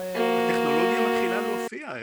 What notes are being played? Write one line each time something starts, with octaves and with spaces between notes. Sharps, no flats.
A#3 F#4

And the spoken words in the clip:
אה, הטכנולוגיה מתחילה להופיע,